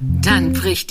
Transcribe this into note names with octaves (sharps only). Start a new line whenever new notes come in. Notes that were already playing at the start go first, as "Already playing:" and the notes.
Already playing: C3
F2
F2 C4
F2